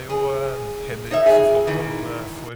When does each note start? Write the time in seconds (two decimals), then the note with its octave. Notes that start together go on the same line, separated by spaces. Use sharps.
0.09 G#4
1.11 D#4 C#5 E5
1.26 F2 G#4
1.67 G#2 D#3 E3